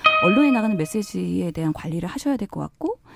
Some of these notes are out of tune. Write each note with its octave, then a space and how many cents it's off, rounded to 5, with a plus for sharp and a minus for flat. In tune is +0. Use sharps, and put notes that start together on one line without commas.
D#5 +15